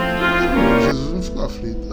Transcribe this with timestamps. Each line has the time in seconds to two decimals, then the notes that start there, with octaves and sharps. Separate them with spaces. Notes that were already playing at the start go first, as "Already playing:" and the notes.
Already playing: F3 C4
0.22 F4
0.53 G3 A#3 C#4 F4 A#4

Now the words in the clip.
ele, Jesus não ficou aflito.